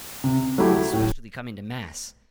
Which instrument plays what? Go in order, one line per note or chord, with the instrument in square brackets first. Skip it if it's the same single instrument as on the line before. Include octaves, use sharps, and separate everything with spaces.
[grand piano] C3
F#3 A3 E4 G4
A2